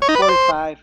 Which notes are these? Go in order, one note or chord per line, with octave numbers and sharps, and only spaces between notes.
C#5
D#4
B4
D5
C5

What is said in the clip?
Spotify,